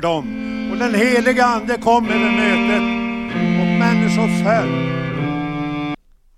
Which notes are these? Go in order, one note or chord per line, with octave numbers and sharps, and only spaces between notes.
A3 C4
G3 A#3
F3 A3
C3 E3
D3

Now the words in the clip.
dem. Och den heliga ande kom över mötet och människor föll.